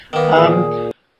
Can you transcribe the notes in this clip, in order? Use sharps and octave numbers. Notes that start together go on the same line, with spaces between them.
D#3 A#3 B3
A#2 G#4